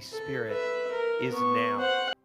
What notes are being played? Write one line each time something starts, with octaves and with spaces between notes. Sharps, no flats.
A4
B4 E5
A#4
B3 C#6
C5 F#5